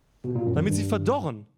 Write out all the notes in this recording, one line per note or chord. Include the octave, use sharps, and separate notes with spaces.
B2
A#2
F#2
D#3
G2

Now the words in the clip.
Damit sie verdorren.